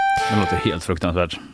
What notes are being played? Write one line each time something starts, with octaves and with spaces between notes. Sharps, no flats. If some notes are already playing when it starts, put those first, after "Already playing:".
Already playing: G5
A4
A4